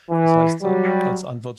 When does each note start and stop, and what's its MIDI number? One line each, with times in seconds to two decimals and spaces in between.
0.10 0.52 52
0.63 1.18 54
0.63 1.18 55